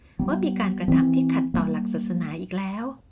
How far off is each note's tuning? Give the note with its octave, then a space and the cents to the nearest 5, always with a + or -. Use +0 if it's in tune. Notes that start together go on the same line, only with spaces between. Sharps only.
G3 -45 B3 -25
E3 +0 C4 +0
G3 -15 A#3 +0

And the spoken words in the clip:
ว่ามีการกระทำที่ขัดต่อหลักศาสนาอีกแล้ว